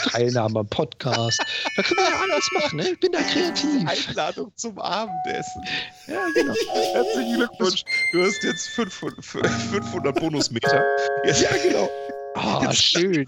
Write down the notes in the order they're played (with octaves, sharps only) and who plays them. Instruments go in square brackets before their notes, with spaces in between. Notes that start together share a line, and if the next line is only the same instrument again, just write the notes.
[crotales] F#7
A6
D#7
C#7
D7
E6
C7
F7
C#6
C#7
[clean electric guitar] F#2 G3
[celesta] F#5
C#6 G#6
F4 C#5 D#5 E5 F#5 G5
[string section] C7
A6
[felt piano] B1 G2 A#3 D#6
[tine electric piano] G#4 A#4 C#5 F5 G6 G#6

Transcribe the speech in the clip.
Teilnahme am Podcast. Da können wir ja alles machen, ne? Ich bin da kreativ. Einladung zum Abendessen. Ja, genau. Herzlichen Glückwunsch. Du hast jetzt 500, 500 Bonusmeter. Jetzt ja, genau. Ah, schön.